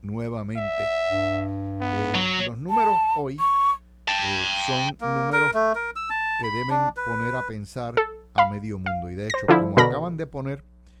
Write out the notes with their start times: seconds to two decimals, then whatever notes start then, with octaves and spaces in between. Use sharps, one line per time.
0.57 E5
1.07 G2
1.81 B3
2.14 F#3
2.70 A5
3.40 C#6
4.08 G5 A5
5.01 A#3
5.32 A#4
5.54 A3
5.75 A#4
5.96 E6
6.10 A5
6.44 B5
6.70 D4
6.97 B4
7.97 A4
8.38 F5 B5
8.86 F5
9.30 C5 A#6
9.48 D3 F3 E4
9.77 B2 D3 A#4 B5 A#6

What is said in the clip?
nuevamente. Eh, los números hoy eh, son números que deben poner a pensar a medio mundo. Y de hecho, como acaban de poner